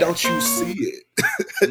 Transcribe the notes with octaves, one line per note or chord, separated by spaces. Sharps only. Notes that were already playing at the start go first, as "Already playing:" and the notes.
A#3 C5
C#5
F4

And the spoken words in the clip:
don't you see it?